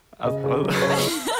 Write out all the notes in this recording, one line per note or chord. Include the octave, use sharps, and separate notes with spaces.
C#3 D#5
C#3
F#3
B4
C#3 C#5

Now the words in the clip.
Alltså, alltså,